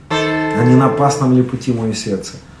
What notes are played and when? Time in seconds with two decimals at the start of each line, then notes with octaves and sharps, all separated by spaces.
0.10 D#3 A4 C5